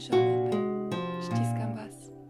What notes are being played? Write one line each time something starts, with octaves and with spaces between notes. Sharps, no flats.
A#2 F#4
G#3
F3
A#2